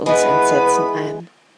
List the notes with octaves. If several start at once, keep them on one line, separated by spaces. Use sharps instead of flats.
E3 G#3 B3 B4 B5